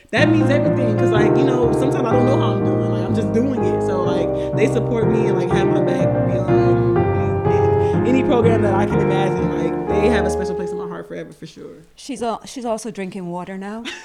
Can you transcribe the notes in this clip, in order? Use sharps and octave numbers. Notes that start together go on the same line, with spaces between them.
A#1 G#2 F3 F4
C4
D4
A#1 G#2 F3 D4
F4
D2 C3 D#3
D2 C3 D#3
A#1 G#2 D#3 G4
A#1 G#2 D#3
G#1 G#2 D#3
G#1 G#2 D#3 G#4
C2 C3 D#3 D5
C2 C3 D#3
D2 C3 F3 A#4
D2 C3 F3 G4
D#4
D4
C4
C2 A#2 F3 D4
C4
D4
C2 A#2 F3 F4
G1 F2 C3 G4
G1 F2 C3 G#4
G#1 G#2 F3 G#4
G#1 G#2 F3
D2 D3 F3 A#4
D2 D3 F3
D#2 D#3 G#4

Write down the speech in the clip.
that means everything. Cause like you know sometimes I don't know how I'm doing. Like I'm just doing it. So like they support me and like have my back beyond any any program that I can imagine. Like they have a special place in my heart forever for sure. She's all, she's also drinking water now.